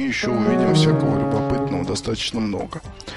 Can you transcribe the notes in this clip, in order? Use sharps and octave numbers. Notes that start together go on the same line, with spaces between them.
G#3
F#3
D#3
C#3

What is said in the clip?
еще увидим всякого любопытного достаточно много.